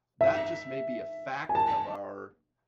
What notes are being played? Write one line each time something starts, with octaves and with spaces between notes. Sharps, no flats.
E5
G#5
A5